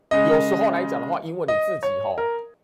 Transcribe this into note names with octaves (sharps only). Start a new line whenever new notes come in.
C#3 G#3 D#5
D#5
C#5
A#4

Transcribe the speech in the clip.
有时候来讲的话，因为你自己吼